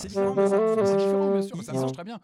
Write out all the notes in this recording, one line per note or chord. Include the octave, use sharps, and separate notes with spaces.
G3
G3
G3
A3
A3
G3
C3